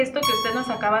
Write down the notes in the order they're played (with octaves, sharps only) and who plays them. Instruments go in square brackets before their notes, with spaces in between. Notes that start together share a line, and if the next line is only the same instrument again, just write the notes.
[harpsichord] C#6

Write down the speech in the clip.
esto que usted nos acaba